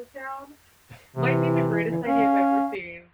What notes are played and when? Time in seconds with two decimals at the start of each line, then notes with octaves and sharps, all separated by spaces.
1.16 C3 E3
2.06 C#4 F5